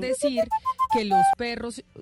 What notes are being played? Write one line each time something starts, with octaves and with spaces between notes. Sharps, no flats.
C5
D5
E5
A5
C6
C6
A5
G5